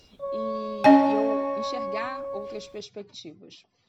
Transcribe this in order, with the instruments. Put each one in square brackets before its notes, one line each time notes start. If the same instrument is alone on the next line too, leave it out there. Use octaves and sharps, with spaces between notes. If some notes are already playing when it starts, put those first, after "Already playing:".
[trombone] C#5
[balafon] C#4 D#5 G#5